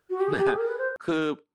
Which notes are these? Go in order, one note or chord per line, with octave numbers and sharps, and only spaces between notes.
F#4
G4
G#4
G4
G#4
A#4
B4
C5